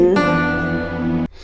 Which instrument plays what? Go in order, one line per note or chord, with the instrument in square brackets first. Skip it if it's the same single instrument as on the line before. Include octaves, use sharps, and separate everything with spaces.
[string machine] F2 E3 B3 [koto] D4